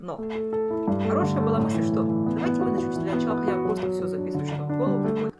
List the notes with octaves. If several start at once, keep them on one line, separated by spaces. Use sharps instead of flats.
A3
A4
A4
E4
G2
A3
D3
A3
A2
E3
A3
E3
B3
B3
F#4
F#4
E3
B3
B3
F#4
F#3
F#3
F#3
D4
D3
D3
D4
G3
A3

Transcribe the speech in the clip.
Но хорошая была мысль, что давайте вы начнете для начала хотя бы просто все записывать, что вам в голову приходит,